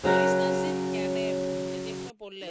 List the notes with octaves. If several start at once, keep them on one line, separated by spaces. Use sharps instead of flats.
C#3 F#3 A#4